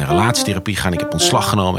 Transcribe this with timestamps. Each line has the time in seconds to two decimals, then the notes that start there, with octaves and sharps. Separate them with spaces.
0.10 F4
0.28 D4
0.36 C4
0.44 D4
0.96 D4
1.08 D4
1.20 F3
1.30 G3